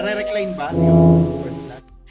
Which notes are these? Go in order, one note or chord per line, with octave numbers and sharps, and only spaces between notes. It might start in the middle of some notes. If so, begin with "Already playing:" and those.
Already playing: D#5
F2 C#3 E3